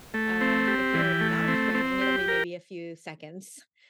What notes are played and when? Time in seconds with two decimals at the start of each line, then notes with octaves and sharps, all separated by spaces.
0.14 A3
0.41 C4
0.67 G4
0.94 E3
1.21 A3
1.48 C4
1.74 C4
2.01 G4
2.28 A#4